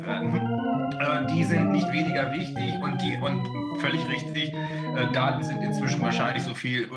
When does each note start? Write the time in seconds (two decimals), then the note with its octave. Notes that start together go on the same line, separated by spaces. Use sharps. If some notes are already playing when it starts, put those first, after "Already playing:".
Already playing: E3
0.08 A#3 A5
0.25 A#2
0.33 G5
0.42 A#3 F5
0.58 C4 F#5
0.65 F5
0.73 C#3 E5
0.80 F5
0.91 C#3
1.07 C4
1.24 A2
1.41 G3
1.57 D4 E5
1.73 F3
1.82 F5
1.90 F3
2.06 C#3 F5
2.23 C#3
2.39 C#3
2.56 A#2 G5
2.68 G5
2.72 F#3
2.81 G#5
2.89 F#3 G5
3.05 B2 G#5
3.21 F#3
3.30 B5
3.39 B2
3.54 D4
3.71 E3
3.88 B3
4.04 D#3
4.21 D#3
4.37 D#3
4.53 D#3 A#5
4.70 D#3
4.78 B5
4.87 B3
5.03 C3 B5
5.16 A#5
5.20 D#3
5.28 A5
5.36 D#3 G#5
5.52 G#3
5.69 D3
5.86 F3
6.02 A#3 G5
6.19 C#3
6.27 G5
6.35 F3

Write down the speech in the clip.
werden, die sind nicht weniger wichtig und die und völlig richtig, Daten sind inzwischen wahrscheinlich so viel,